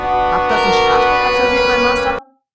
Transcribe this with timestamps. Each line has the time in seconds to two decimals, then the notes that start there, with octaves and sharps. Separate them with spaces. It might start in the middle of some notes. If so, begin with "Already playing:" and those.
Already playing: B3 D4 F#4
0.48 A#4
0.89 B4
1.30 G3 A#3 C#4